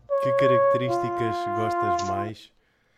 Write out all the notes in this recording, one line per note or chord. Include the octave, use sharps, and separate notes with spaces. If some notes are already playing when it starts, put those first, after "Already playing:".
C#5
F4